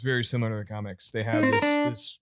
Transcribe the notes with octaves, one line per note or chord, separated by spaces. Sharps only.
D#4
C4
A#4
D4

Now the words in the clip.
very similar to the comics. They have this this